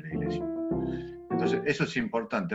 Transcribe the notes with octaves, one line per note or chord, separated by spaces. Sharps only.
D#2 D3 F3 A3
F4
E4
E4
C2 C3 E3 F4
A2 F3 A#3 F#4
G4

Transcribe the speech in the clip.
la Iglesia. Entonces, eso es importante.